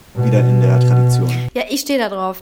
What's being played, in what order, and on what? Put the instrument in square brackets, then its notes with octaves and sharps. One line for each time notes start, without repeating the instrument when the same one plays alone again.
[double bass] B2